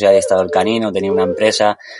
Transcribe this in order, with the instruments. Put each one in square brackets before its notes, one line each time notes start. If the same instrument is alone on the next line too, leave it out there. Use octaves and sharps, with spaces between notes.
[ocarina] D5
C5
A#4
A4
G4
A4
C5
A#4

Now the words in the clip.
soy adiestrador canino, tenía una empresa